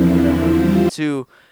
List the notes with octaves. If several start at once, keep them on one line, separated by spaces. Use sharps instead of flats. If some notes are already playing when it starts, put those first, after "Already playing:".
Already playing: E2 D3 F3 C4 E4
G3 C4 F4 C5